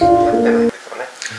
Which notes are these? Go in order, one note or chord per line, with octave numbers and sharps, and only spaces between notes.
D4 F4
A#3